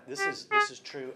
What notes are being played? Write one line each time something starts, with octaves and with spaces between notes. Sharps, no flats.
G4
G#4